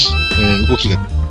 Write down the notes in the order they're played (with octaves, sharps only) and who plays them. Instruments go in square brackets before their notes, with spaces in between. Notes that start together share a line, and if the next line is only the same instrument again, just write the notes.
[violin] E6 G6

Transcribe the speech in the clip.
えー、動きが、